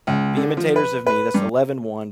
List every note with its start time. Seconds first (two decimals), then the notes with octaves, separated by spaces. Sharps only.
0.07 C#2
0.37 D3
0.57 F3
0.76 B4
1.07 B4
1.34 G2